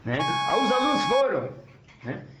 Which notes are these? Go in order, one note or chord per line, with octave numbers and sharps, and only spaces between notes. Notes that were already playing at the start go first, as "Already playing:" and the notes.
G#5 C#6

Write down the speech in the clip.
Né? Aí os alunos foram, né?